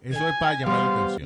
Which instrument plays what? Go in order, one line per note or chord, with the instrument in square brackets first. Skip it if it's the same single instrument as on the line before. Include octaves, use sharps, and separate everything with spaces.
[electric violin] G#5
[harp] G3 B3 [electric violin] C5 F5 [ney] C6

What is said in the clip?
Eso es para llamar la atención.